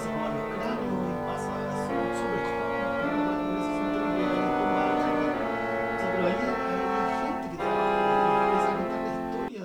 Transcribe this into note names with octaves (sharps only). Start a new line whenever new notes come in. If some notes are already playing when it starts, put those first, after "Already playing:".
Already playing: G#2 D#3 F#3 A3
G2 D3 G3 B3
A#2 F3 A#3 C#4
G#2 F3 A3 D4
C3 D#3 F#3 B3 D4
A#2 F#3 A3 C#4
F#3 A3 C4
E3 G3 C4 F4 G#4
F3 A3 C4